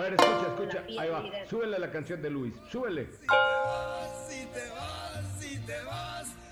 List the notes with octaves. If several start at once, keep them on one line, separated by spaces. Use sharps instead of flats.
F4 D5
C5 D5 G#5 C6 F6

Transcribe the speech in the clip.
ver, escucha, escucha. Ahí va. Súbele la canción de Luis. Súbele. Si te vas, si te vas, si te vas